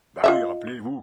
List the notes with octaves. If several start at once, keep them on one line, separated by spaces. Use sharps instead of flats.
F4 D#5 E5